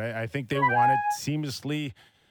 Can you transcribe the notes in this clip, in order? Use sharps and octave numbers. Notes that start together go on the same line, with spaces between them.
C#5
B5
G5
G#5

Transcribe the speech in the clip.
I, I think they want it seamlessly